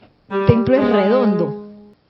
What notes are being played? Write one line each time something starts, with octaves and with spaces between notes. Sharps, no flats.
G3
G#3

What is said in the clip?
templo es redondo.